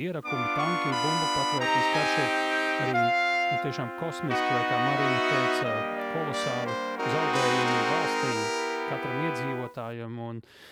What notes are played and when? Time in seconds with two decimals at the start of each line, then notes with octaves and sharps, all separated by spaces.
0.25 B3 D4 F4 D6
0.58 C#6
0.92 B5
1.59 C4 D#4 G4 A#5
1.93 G#5
2.27 G5
2.94 C4 F4 F5
4.29 B3 D#4 F#4
4.96 E5
5.63 G3 A#3 D4 G4 D#5
5.97 D5
6.31 D5
6.64 C5
6.98 G#3 C4 D#4 F#4 A#4
7.32 B4
7.66 A#4
8.33 B3 E4 G4
9.00 B4